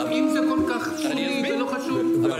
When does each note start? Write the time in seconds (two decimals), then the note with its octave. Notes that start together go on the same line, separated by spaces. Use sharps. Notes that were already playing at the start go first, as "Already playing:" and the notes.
Already playing: D#4
0.59 F#4
0.64 E4
0.83 D#4
1.04 C#4
1.83 E4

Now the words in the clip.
אבל- אם זה כל כך שולי. ולא חשוב. אבל